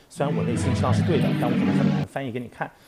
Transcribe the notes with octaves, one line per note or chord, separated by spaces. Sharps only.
A2 E3 A3
F#2 D#3 G#3 B3 E4
G#2 E3 G3
D3 G3 B3 D#4
D3 F#3 A#3 C#4
D3 G3 A#3 C#4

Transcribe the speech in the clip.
虽然我内心知道是对的，但我可能很难翻译给你看。